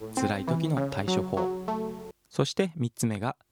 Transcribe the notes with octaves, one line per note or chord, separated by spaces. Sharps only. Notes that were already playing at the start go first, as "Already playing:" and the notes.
Already playing: A2
C4
E3
C#3
F#3
F#3
A3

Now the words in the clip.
辛い時の対処法。そして3つ目が